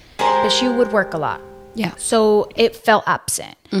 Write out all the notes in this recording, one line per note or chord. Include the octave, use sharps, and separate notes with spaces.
G#3 G4 A#4 C5